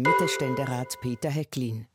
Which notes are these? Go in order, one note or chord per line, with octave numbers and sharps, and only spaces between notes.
G4 A4 C5 B5 F#6 C7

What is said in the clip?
Mitte-Ständerat Peter Hecklin.